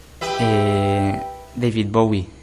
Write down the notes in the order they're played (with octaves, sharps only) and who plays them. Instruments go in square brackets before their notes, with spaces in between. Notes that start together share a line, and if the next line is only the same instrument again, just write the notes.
[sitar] G4 B4 E5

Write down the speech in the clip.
eh, David Bowie,